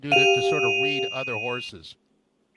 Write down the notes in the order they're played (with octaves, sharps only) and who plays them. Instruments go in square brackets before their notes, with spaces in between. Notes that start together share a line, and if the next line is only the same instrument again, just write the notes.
[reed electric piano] G4 F5 [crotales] D#7 F7